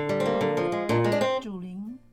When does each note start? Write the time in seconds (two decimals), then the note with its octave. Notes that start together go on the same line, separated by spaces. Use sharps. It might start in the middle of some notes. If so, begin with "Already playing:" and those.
Already playing: D3
0.09 G3
0.20 C4
0.26 A#3
0.41 D3
0.57 F3
0.72 G#3
0.89 A#2 D4
1.04 G#3
1.12 D4
1.21 C4